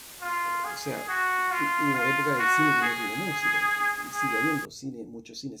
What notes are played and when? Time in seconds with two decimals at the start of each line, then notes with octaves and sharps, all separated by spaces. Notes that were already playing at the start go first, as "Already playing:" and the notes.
0.22 F4
0.65 G#4
1.09 F#4
1.51 F4
1.95 F4
2.39 F#4
2.82 G#4
4.13 G#4